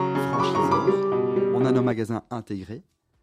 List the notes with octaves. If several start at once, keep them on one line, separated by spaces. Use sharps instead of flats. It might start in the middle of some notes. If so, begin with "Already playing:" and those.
Already playing: C#3 F#3 A#5 C#6
C#3
C#6
F#3 B5 D6
A#5 C#6
C#3
B5 D6
G3
B2
G3
B2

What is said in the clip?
franchiseur. On a nos magasins intégrés